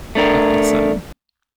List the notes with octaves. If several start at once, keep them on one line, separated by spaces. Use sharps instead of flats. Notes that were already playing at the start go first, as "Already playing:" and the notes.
A3 D4 A#4